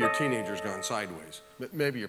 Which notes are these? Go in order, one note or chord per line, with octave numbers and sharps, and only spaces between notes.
A4 C#5 D#5 D#6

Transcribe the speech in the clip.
your teenager's gone sideways. Maybe your